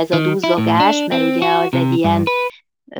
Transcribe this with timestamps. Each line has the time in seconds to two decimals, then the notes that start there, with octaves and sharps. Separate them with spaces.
0.13 D#3
0.44 E4
0.58 A2
0.80 D4
1.12 C4
1.42 F#4
1.73 C3
2.04 G2
2.27 B4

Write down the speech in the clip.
ez a duzzogás, mert ugye az egy ilyen